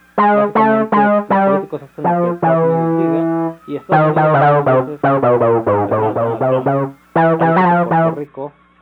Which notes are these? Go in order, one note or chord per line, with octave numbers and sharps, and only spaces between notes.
G#3
A3
G#3
G3
F3
E3
D#3
D#3
C#3
D3
C3
C#3
B2
A#2
G#2
A2
A#2
C3
C#3
E3
E3
F#3
F3
E3